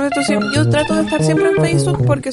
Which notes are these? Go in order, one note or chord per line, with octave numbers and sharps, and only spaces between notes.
F5
G#3
F6
A#2
A5
G#3
A5
D#3
G4
D#3
C#3
B2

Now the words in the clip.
meto yo trato de estar siempre en Facebook porque